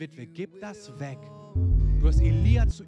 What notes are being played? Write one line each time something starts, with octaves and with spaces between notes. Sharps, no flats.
F2
G1
B1
A2
D#2
A1